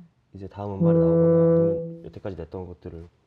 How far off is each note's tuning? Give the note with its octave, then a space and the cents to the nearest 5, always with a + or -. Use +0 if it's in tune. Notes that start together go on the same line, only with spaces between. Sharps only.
E3 +15